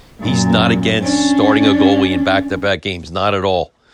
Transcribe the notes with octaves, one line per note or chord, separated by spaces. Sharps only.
F#2 A#2
C#4 D4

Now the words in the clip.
he's not against starting a goalie in back to back games, not at all.